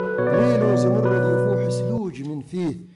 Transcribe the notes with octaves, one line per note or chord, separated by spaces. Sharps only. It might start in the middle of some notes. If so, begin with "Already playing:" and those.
Already playing: F#3 A4 B4
B2 C#5
D5
C#5
B2 D5
F#3 B4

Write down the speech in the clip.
ليلو زمرد يفوح سلوج من فيه